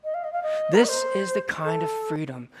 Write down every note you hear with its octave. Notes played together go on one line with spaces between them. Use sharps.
D#5
F5
D#5
F5
D#5
A#4
D#5
C5
A4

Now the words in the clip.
This is the kind of freedom